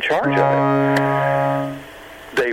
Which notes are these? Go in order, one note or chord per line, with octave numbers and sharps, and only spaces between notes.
C#3 C#4 D#5